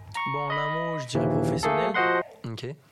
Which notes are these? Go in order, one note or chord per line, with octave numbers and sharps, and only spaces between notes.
A#5 C#6
D#5 B5
A#1 D#2 E3
A3 A#3 G#4 A4
F3 F#4 C5 D#5 F#5 C6